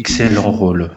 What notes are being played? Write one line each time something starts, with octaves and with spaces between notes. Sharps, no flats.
B3
A3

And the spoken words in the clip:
Excellent rôle.